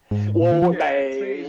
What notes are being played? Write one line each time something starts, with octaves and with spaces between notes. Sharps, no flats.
G#2
A#2
D#3
F3